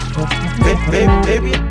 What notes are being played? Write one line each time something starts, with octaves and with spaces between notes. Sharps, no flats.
D#3
F3
A#3
F3
D#3
G3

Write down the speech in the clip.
Baby, baby,